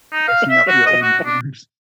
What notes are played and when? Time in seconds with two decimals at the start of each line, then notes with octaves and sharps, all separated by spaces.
0.12 D#4
0.28 F5
0.50 E5
0.68 F#4
0.86 D#5
1.02 F#4
1.26 D4